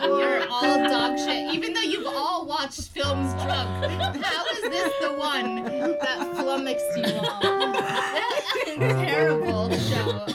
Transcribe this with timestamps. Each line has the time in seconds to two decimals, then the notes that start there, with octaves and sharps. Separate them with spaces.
0.01 F4 G4 C#5
0.61 D4 F#4 D5 G5 A#6 E7
1.49 E4
3.04 F#2
4.67 C#5
5.31 F#4
5.69 D5
6.14 F4
6.65 D5
7.43 G4
8.78 C3
9.11 D#3
9.47 F#2
9.87 G#2